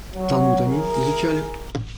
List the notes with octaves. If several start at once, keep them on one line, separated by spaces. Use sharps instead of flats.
F#3
E4 G#4 A#4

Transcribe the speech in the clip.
Талмуд они изучали.